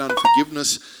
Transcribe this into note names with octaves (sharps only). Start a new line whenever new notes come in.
B4
C#6
A#5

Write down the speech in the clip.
unforgiveness